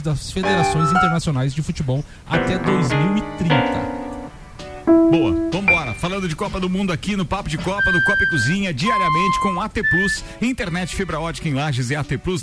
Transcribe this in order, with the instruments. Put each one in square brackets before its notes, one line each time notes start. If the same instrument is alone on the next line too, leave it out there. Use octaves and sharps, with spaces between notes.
[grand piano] G2 G#5 A6 [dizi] D5
[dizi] G5
E6
[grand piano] F#5 F6
[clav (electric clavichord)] A#2 E3 G3 B3 C4
E2 B2 D3
D#3 G#3 D4 G#4
B3 C#4 D4 A#4 C5 F5
[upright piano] E4
D7
[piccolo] G6
C6
A6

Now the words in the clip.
das federações internacionais de futebol até 2030. Boa, vambora. Falando de Copa do Mundo aqui no Papo de Copa, no Copa e Cozinha, diariamente com AT Plus, internet fibra ótica em Lages e AT Plus.